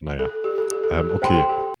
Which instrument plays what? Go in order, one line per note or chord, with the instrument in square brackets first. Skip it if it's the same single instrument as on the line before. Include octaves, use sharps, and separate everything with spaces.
[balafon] A4
G4
A4
G4
A4
G4
A4
[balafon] G4 [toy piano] C5 G5 C6
[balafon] A4
G4